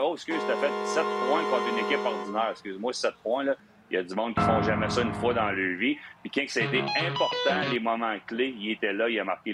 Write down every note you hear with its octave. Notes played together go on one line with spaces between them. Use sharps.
G#3 F#4 A#4 B4 A5 C6
A#1 E2 G#2 F5 E6
C#3
C#2
G#5
C#3
B5
B4
F#2
C#3